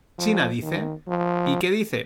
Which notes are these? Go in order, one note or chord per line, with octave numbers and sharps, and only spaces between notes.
F3
D#3
F3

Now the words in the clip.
China dice, ¿y qué dice?